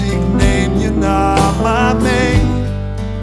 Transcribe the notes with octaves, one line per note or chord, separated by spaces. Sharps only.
F3
B3
F#3
G#2
D#3
C3
E2
A3
A2
C3
D#3
B3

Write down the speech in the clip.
ik neem je naam maar mee.